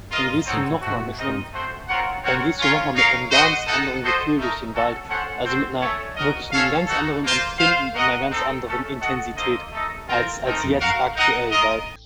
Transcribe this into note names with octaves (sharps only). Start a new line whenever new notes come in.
F4 A#4 D#5
C4 D#4 A4 C#5 F#5
A3 C4 F#4
C4 D#4 A#4 D#5
A3 C4 F#4 C5
C4 F4 A#4 C#5 F#5
C4 F#4 A#4 C#5 F#5
C#4 F4 A#4 C#5 F5
D#4 A#4 C#5 F5
F#4 C5 D#5 F#5
D#4 A4 D#5 F#5
F#4 A4 C5 D#5
A3 D#4 A#4
C#4 F#4 A4
C#4 A4 C5 F#5
C4 F#4 A4 C5
A3 C#4 A4 C#5
F#4 A#4 D#5
C#4 A4 C#5 F5
D#4 F#4 A4
A#3 F4 C5
F4 C5 F5
F#4 A#4 D#5 F#5
C4 D#4 A4
A3 C#4 A4
F#4 A4 D#5 F#5
A#3 D#4 A4 C5 D#5
A3 D#4 A4 D#5
C4 F4 A#4
A3 C4 D#4 A#4
F#4 A#4 F5
D#4 A#4 D#5 F#5
F4 A#4 D#5